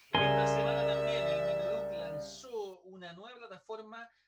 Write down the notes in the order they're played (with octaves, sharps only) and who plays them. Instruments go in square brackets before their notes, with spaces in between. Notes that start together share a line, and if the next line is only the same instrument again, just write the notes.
[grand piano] C2 C#3 [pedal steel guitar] A#4 G#5 C6 [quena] D5 [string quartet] E5